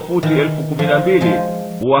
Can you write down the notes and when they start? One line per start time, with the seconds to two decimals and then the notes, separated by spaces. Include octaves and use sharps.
0.23 D#3 E3
0.79 F3
1.21 F3 G#3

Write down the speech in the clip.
futi elfu kumi na mbili huwa